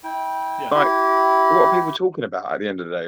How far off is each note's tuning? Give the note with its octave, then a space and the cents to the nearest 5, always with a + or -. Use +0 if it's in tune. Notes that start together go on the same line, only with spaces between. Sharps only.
E4 -30 G5 +0
E4 +0 G4 -30